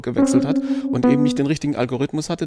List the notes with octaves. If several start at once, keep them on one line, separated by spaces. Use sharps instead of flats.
C4 C#4
B3